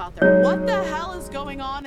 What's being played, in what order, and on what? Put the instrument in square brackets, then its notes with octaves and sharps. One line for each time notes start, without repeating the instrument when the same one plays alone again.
[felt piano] F#3 G#3 D#4 [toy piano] C#5